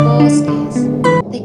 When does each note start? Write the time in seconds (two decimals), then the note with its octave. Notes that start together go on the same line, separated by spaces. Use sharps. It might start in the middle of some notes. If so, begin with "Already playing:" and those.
Already playing: D3 D5 D6
0.20 D4
0.48 D3
0.76 B3
1.04 E3 B4 B5